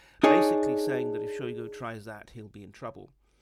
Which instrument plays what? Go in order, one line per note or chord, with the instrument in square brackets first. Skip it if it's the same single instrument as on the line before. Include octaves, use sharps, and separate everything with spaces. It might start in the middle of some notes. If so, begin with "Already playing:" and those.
[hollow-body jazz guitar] D4 D#4 G#4 C#5